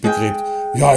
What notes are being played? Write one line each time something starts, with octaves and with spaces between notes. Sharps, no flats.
G#3 G5